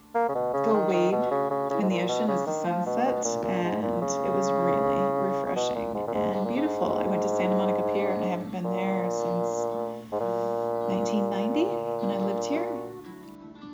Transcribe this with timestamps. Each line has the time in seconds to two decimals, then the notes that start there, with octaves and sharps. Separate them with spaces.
0.15 A#3
0.29 C#3
0.35 B2
0.54 C#3
0.74 D#3
0.93 D#3
1.12 B2
1.31 C#3
1.51 C#3
1.70 C#3
1.82 G#2
1.90 A#2
2.09 B2
2.28 C#3
2.47 D#3
2.66 F3
2.86 B2
3.05 B2
3.24 A#2
3.43 A#2
3.63 G#2
3.82 A#2
4.02 C#3
5.46 C#3
5.56 B2
5.75 A#2
5.94 G#2
6.07 A#2
6.14 G#2
6.34 G#2
6.45 A#2
6.56 G#2
8.64 A#2
10.12 G#2
10.20 A#2